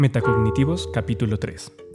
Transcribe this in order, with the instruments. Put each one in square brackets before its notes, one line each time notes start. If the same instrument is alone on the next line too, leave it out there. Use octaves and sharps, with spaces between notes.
[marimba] E2 G4 A#4 A5 C#6 F6